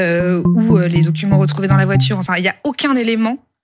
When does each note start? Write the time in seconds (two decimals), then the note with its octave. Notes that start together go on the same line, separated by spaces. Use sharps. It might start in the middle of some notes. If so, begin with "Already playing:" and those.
0.20 F3
0.45 F3
0.70 E3
0.96 D#3
1.32 D3
1.70 C#3
1.95 C3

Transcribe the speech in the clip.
ou les documents retrouvés dans la voiture, enfin, il n'y a aucun élément